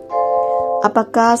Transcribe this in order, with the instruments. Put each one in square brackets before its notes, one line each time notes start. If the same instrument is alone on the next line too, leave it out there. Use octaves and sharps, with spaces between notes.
[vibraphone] A4 C5 D5 F5 G#5 C6